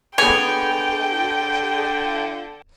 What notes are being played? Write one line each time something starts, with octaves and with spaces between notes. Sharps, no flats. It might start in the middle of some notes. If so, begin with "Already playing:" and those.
D3 B3 G#4 C#5 G5 G#5